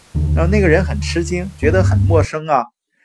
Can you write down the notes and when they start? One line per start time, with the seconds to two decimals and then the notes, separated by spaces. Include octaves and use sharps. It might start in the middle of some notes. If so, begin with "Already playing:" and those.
0.15 D#2 D3
1.62 D1 G2 A#3 D4